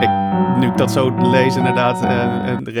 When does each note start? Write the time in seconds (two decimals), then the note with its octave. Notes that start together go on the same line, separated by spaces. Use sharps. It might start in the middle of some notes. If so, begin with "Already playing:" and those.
Already playing: G2 G5
0.32 F#3
0.75 A2
1.18 F#3
1.60 F#3 F#5
2.03 G2 F#5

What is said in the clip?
nu ik dat zo lees inderdaad uh, en